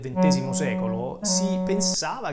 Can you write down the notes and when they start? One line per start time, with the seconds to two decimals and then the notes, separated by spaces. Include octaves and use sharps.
0.15 F#3
0.37 F#3
1.22 G#3
1.28 F#3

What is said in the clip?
XX secolo si pensava